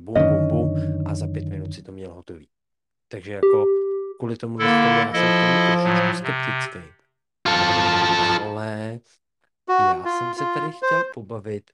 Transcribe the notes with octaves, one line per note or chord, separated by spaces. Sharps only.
F#2 D3 D#3 C#4 D#5
G4
D3 A#3 E4 A4
F3 E4 A4 D#5
A2 F#3
C3
F4 A4
F#4
F4
F4
C5